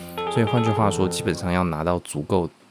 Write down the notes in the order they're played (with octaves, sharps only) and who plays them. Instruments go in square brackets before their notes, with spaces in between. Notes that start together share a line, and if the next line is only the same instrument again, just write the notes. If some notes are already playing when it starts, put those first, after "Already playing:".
Already playing: [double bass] F2
[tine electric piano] A4
G#4
A4
G#4
A4
G#4
[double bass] E2 [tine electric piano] A4
[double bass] F2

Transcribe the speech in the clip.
所以换句话说，基本上要拿到足够